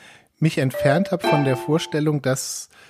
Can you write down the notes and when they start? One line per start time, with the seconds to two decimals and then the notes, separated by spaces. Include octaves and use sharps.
0.74 D5
1.24 F4 E5 G5 A5